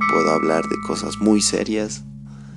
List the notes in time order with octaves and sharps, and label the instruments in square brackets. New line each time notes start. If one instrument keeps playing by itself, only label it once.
[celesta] D6 E6 B6 C#7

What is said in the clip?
puedo hablar de cosas muy serias,